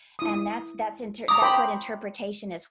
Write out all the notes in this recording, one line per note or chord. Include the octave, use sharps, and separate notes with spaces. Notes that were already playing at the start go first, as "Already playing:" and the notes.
E4 D#6
A#5 D6 D#6
C5 G5 B5